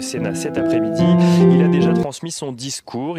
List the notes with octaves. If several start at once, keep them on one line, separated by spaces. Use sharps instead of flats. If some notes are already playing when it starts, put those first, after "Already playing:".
Already playing: C4
E3
E4
F3
G4
A#3